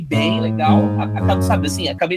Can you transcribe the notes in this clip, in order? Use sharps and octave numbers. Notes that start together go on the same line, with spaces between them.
A2
G#2
F#2